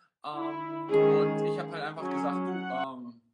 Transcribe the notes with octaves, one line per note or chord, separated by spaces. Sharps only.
E4
D#3 G#3 C#4 G#4
F#3 C#4
F#5